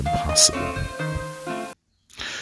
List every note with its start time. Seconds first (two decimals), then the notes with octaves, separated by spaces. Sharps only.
0.05 D#3 F5
0.29 D#5
0.52 A3 C4 F4 C#5
0.76 C5
0.99 D#3 C5
1.47 A3 C4 F4